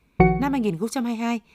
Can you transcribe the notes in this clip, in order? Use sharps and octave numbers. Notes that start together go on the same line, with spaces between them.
A#1 D#3 F3 F#4 F#5 C#7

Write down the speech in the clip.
Năm 2022